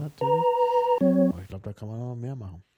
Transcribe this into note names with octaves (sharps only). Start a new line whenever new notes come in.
B4 A#5
F#3 C4 C#5